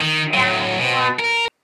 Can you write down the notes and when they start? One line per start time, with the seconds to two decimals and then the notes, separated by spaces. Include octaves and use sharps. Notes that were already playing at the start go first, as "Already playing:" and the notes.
0.01 D#3
0.34 A2 F#3
0.78 B2
1.19 A#4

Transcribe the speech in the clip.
鲜花、